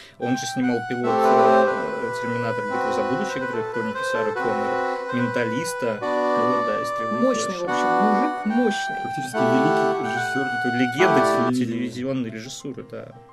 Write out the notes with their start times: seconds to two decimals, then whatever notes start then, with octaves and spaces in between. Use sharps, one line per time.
0.21 G5
0.63 F#5
1.04 A3 C4 G4 E5
1.18 A4
1.24 B4
1.37 B4
1.46 C5
1.66 B4
2.70 C4 F#4
3.29 C5
3.40 B4
3.53 A4
3.73 B4
3.95 C5
4.14 A4
4.36 C4 F#4 B4
5.08 C5
5.18 B4
6.02 B3 D4 F#4 D5
7.67 B3 D4 F#4 F#5
8.50 G5
9.33 A3 E4 G4 F#5
10.04 G5
10.16 F#5
10.99 A3 E4 G4 F#5
11.20 D5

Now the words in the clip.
Он же снимал пилот э, Терминатор Битвы за будущее, который хроники Сары Коннор, Менталиста, ну вот да, и стрелы. Мощный, и в общем, мужик мощный. Практически великий режиссер. Это легенда телевизионной режиссуры, да.